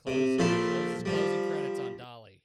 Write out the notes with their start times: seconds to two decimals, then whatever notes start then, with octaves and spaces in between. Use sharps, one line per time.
0.07 C3
0.39 A#1 A#2 F3 A4 C5 B5
1.05 F3 G3